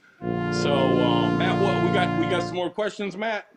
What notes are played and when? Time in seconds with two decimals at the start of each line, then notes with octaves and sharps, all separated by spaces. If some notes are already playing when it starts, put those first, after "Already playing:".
0.22 A#1 D3 F4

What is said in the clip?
So, um, Matt, what we got? We got some more questions, Matt.